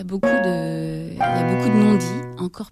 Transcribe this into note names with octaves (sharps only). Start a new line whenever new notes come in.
A#3 C#5
B2 B3 F5 G5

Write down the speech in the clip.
a beaucoup de, il y a beaucoup de non-dits, encore